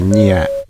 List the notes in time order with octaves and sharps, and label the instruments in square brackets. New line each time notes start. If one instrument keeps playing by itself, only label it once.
[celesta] C#5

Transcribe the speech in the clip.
nhẹ